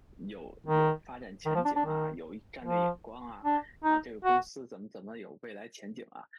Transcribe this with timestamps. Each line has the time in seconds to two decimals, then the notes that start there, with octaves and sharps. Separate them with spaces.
0.66 D#3
1.46 D#3
1.55 F3
1.65 D4
1.76 D4
1.85 D#3
2.65 F3
3.45 D4
3.84 D#4
4.25 F#4